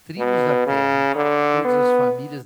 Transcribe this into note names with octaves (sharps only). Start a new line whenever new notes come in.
B2
C#3
D3
B3